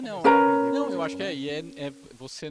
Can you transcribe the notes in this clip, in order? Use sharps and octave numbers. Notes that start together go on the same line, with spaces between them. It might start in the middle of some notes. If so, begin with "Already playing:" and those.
C#4 A#4 B4 A#5